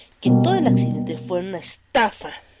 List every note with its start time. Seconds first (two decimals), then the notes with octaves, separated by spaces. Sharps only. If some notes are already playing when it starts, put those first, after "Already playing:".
0.26 B2 G3 A#3
0.66 B2 G3 A#3